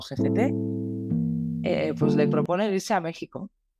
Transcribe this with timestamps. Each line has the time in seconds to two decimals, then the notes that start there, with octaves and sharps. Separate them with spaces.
0.17 A2 G3 C4 E4 A4
1.10 G2 E3 A#3
2.01 D3 G3 A#3 F4 A4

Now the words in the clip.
GFT, eh, pues le propone irse a México.